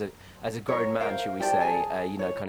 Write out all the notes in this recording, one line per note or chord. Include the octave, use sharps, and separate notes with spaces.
A#4 C#5
A#4 C5 F5
G4 C5 D5 A5
G#4 G#5 A5
C#5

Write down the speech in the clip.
a as a grown man, should we say, uh, you know, kind